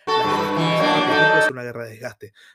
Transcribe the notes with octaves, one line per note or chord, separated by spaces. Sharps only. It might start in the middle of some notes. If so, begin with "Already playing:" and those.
F#4 A4
G2 B4
B2 E3
F#3 A#3 D4
D#4 A4